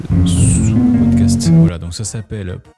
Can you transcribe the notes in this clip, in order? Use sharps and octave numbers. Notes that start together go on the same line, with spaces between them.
F#1 F2 C#3
D1 G#1 F2 C3
A2
B3
F#1 A#3
E3